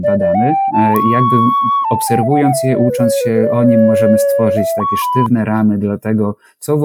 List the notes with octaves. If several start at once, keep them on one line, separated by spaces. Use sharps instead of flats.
D5
D5
F#5
G5
A5
C#6
A5
G5
E5
F#5
F#5
E5
D5
B4
C#5
B4
B4
D5
C#5
E5
C#6
B5